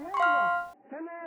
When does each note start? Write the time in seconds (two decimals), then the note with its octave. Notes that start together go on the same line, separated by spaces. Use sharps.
0.14 C#6
0.17 C6
0.20 F5
0.22 F6